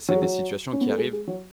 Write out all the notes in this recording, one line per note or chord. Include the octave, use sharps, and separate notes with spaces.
F#3
G#3
F#3
C#4
B3
A3
G#3
G#3
F#3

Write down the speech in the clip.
c'est des situations qui arrivent